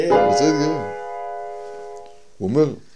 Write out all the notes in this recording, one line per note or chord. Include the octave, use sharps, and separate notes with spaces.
G#4 B4 D5 F5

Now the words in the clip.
רוצה להתגייר. הוא אומר,